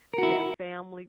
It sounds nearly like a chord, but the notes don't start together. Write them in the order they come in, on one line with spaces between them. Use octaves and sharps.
A#4 F#4 E4